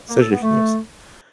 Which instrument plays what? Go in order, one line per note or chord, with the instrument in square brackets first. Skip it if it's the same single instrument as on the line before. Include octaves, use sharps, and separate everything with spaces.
[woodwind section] A#3
A4
B3
A3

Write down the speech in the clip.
ça je l'ai fini aussi.